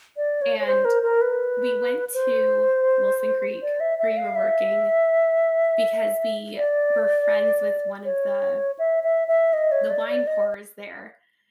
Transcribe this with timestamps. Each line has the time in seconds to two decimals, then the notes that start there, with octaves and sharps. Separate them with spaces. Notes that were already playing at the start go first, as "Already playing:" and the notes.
0.17 D5
0.42 C#5
0.59 C#5
0.66 C5
0.85 A#4
1.03 A#4
1.22 B4
2.13 C5
3.62 D5
3.80 E5
3.99 E5
4.17 F5
4.36 E5
6.57 D5
8.05 C#5
8.79 E5
9.04 E5
9.28 E5
9.53 D#5
9.72 C#5
9.90 D5
10.08 D5
10.27 D#5